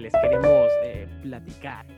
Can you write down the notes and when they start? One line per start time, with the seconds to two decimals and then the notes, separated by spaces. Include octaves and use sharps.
0.14 E5
0.24 D5
0.33 B4
0.44 D5